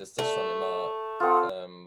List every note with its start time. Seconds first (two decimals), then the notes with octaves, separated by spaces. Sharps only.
0.19 A3
1.20 C4 F4 A4 F#5 D#6